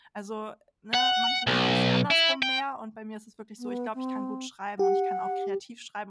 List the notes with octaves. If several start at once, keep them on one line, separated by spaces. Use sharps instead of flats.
F#5
B1
E4
G5
B3
C4
G4 F#5